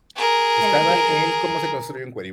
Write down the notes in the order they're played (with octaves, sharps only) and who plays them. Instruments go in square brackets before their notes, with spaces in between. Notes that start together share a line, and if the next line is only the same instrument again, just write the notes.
[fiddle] G#4 A#4